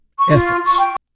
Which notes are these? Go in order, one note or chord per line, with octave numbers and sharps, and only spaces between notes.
C#6
F4
C#6
G5